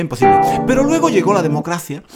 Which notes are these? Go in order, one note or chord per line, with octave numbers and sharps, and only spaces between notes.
C#3 E3 A#3 D4 G4